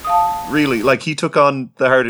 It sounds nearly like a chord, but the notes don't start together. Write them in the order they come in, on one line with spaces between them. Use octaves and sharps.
D#6 F5 A5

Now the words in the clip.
really, like he took on the hard.